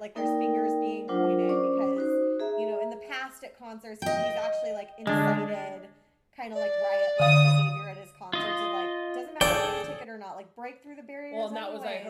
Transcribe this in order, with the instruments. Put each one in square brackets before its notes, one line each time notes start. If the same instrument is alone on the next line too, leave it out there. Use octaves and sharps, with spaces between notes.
[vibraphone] A#3 D#4 A#4 D5 G5
F#3 D4 F4 A#4 C5 F#5
C#4 C5 D5 D6
D#4 F#4 C5
G#4 E5 A#5
[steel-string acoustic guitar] D#5 G5
[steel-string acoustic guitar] D3 [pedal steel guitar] G#3 D4
[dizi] D5
[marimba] D3 F5 [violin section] D#6
[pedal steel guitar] F4 D#5
[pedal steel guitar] G#4 A4 G5 [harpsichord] D5